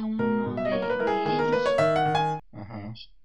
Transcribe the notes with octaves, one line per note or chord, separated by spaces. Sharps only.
B2 A#4
B2
E5
D#5
A#3 C#5
A#4
B4
E4 A#4
G#4
D#3 G#4
A#4
A#3 B4
C#5
D#3 E5
F#5
D#3
G#5